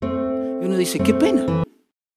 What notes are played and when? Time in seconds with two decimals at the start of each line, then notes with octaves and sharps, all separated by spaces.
0.02 A3 C4
0.99 A3 C4
1.48 E3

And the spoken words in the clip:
Y uno dice, qué pena,